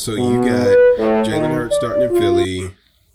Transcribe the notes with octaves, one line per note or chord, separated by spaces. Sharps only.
B2
B4
A2
D#3
D5
F4